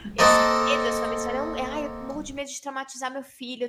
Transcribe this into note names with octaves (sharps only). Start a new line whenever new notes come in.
A#3 C4 A4 D#5 F#5